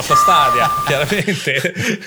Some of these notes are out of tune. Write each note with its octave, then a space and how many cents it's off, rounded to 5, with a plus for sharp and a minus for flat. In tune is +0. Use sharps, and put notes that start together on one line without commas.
D6 +20